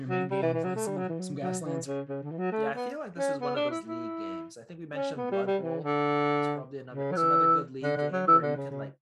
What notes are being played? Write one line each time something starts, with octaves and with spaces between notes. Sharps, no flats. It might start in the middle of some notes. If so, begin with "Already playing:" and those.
F#3
G3
E3
E3
F#3
A3
G3
F#3
E3
F#3
F#3
E3
C#3
C#3
D3
E3
F#3
A3
B3
C#4
B3
D4
E4
E4
C#4
B3
G3
G3
E3
D3
C#3
F#3
E3
D3
D3
F#3
E3
D3
C#3
C#3